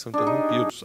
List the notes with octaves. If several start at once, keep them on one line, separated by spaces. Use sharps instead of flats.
D4 D#4 G4 G#4